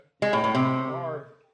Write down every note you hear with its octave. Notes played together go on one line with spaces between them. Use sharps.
G#3
A2
A2
C3